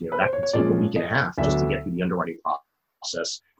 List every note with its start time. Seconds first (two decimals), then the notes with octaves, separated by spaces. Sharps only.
0.12 B4
0.22 C5
0.33 C#5
0.43 C#5
0.53 A#2 F3 G#3 C#4 D5
0.96 D#5
1.38 D2 D3 F#3 B3 D4 E5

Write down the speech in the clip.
You know, that could take a week and a half just to get through the underwriting process